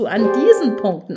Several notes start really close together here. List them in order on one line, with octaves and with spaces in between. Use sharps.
G#4 C5 G4 D5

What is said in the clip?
du an diesen Punkten